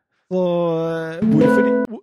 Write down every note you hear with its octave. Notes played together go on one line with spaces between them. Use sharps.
A3
C4
B4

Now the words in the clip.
Så eh, hvorfor